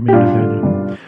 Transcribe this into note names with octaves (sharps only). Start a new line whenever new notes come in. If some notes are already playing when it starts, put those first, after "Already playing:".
G4
G2 D4 F4
D3
G2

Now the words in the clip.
millones de años. ¿no?